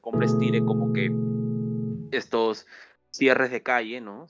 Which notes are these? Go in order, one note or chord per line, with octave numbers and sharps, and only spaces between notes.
B2 D3 E3 A3 G#4